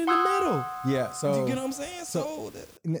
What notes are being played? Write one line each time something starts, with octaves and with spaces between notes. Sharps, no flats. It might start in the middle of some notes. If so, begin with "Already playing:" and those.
F#5 C6 D#6 E6 F#6 G#6